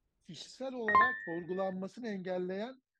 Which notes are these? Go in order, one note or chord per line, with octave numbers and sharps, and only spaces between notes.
A#6
C6
A6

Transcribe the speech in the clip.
kişisel olarak sorgulanmasını engelleyen